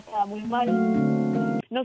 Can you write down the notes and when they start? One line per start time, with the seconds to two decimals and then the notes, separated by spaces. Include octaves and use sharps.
0.45 A#3
0.67 F#3 A3 F#4 F5
0.94 D3 C4 D4
1.33 E3 G#3 C#4 A#4 F5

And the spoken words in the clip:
estaba muy mal. No